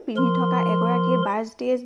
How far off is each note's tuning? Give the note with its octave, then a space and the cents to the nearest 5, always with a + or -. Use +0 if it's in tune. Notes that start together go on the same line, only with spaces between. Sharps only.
F3 +0 A#4 +0 C6 -5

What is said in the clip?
পিন্ধি থকা এগৰাকী বাইছ তেইছ